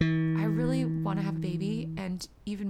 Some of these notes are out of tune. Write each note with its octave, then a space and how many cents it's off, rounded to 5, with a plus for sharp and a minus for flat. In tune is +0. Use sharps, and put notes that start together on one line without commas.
E3 -40